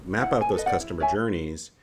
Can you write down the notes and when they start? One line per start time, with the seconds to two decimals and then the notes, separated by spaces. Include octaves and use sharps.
0.19 E4 F#5
0.41 G#5
0.54 A4 B4 D#5
0.66 C5 D5 F#5
0.80 E4
1.00 C#5 E5 G#5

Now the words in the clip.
map out those customer journeys